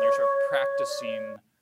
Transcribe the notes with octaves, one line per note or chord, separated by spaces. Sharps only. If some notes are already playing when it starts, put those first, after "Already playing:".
Already playing: C#5
C#5
D5
C#5